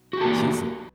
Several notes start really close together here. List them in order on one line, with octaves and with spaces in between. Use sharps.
F#4 G4 A4 A#3